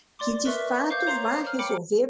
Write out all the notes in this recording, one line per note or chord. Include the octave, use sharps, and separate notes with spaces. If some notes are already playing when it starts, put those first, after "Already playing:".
D5 C6 D6
A#4 B4 D#5 E5 C6 C#6
C5 F5 D6 G6
C#5 A#5 C6 C7
F6
G5 B5 D6 C#7